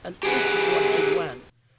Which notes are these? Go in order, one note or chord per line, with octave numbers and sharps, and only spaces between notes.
G4 G#4 B4 F#5